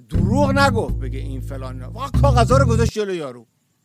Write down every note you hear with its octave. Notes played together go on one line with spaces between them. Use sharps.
E1 G2
A1
C#2 B2
B1 E2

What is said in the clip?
دروغ نگفت بگه این فلان اینا. فقط کاغذها رو گذاشت جلو یارو.